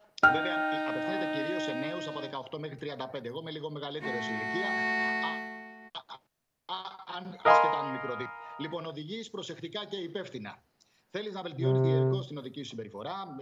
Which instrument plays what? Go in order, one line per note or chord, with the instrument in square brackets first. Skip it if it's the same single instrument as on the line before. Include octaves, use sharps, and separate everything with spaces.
[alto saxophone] D#4 [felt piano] G5 F6
[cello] A3 F#4
[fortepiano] A#4 D#5 F5 G#5 B5 C6
[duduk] C3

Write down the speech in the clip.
Βέβαια, απευθύνεται κυρίως σε νέους από 18 μέχρι 35. Εγώ είμαι λίγο μεγαλύτερο σε ηλικία. Άσχετα αν μικρό Λοιπόν, οδηγείς προσεκτικά και υπεύθυνα. Θέλεις να βελτιώνεις διαρκώς την οδική σου συμπεριφορά.